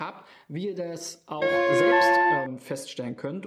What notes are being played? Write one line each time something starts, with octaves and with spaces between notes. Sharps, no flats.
F4 C#5
A5